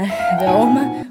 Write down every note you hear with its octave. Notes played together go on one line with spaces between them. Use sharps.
E5
F5
F#5
G5
B1 A#2 F3 F#5 G#5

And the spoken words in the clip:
veoma